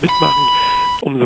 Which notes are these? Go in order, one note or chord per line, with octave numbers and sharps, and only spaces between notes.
B5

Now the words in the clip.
mitmachen, umso